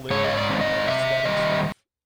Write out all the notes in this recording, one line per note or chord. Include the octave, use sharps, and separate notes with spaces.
G#2 C#5
D#5
D5
D#3 G#3 C4
D#5
C3 E5
D#3 G3 D#5